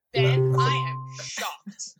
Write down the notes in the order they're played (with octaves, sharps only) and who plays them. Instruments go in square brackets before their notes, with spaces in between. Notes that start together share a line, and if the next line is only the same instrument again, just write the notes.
[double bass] C3 [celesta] G4
[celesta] G4
C6